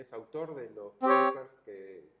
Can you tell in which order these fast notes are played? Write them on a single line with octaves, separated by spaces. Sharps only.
C4 G4 C#5